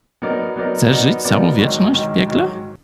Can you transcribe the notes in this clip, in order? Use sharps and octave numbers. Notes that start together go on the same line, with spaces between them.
F#3 B3 D#4 A#4 D5
F#3 B3 D#4 A#4 D5
F#3 B3 D#4 A#4 D5
F#3 B3 D#4 A#4 D5
G#2 D#3 F#3
G#2 D#3 F#3
G#2 D#3 F#3